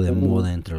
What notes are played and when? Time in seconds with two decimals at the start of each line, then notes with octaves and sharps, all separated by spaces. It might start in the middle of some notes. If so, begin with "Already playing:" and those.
0.08 B2
0.15 A2
0.21 C#3
0.28 A#2